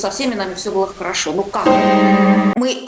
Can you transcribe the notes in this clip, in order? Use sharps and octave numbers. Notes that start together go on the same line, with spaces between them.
G3 G#3 D#4 C5 G5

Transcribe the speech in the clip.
со всеми нами все было хорошо. Но как? Мы